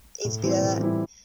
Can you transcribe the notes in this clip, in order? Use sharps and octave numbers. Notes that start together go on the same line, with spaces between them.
A2
E3 G3 C4 E4
A2
E3 G3 C4 E4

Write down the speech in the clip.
inspirada.